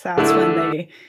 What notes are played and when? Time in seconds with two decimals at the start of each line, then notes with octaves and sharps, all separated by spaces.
0.18 D3 A3 E4